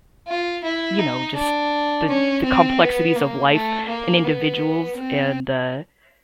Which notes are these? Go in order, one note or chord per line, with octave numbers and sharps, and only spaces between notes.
F4
E4
D#4
D4
C#4
C4
B3
A#3
A3
A#3
B3
C4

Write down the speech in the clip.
you know, just the the complexities of life and individuals and uh